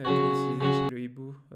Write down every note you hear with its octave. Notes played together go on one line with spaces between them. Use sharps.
C#3 F#3 C#4 F#4
C#3 F#3 C#4 F#4